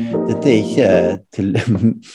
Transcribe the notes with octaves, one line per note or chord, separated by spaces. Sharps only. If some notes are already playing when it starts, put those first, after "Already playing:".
Already playing: A#2
F3 D#4 G4 A#4
A#2
F3 D#4 G4 A#4
A#2
F3 D#4 G4 A#4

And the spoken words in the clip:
dette er ikke til